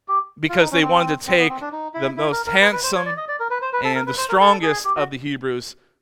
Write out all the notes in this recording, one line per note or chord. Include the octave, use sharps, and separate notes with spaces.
G4
F4
D#4
C#4
C4
C4
B3
C4
D4
D#4
E4
E4
A#4
A#4
B4
B4
C5
C#5
D5
D#5
D5
A#4
B4
C5
B4
A4
A#4
B4
C5
A#4
A4
G#4
G4
F#4